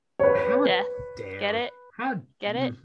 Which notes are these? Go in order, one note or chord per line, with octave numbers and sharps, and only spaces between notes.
C#5
B4